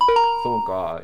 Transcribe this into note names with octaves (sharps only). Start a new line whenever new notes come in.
B5
A#4
A#5